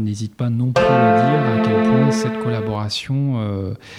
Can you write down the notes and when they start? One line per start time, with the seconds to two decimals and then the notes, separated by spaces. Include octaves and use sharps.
0.76 F3 A3